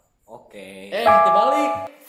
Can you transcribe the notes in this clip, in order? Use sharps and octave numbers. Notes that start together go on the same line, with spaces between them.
E5 G#5 D6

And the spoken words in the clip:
Oke. eh terbalik.